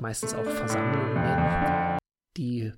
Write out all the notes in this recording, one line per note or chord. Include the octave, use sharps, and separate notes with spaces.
A3
D4
A2
A3
F2
F2
D3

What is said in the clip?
meistens auch Versammlungen nennen, die